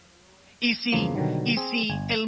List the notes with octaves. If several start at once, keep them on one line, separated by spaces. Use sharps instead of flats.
E2 G2 C#3 F3 A#3
B2 D3 D#3 F#3 G3
C4 G#4
G1 G#5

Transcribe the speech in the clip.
Y si, y si el